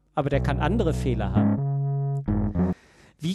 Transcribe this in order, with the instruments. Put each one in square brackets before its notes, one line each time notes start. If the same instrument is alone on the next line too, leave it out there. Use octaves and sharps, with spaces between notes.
[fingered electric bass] B1
G#2 G#3 C#4
C#3
F1 G#2
F2 F#3